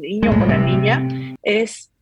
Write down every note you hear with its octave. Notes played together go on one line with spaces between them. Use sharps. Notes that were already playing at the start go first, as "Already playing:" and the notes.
G#3
A2
G3
C3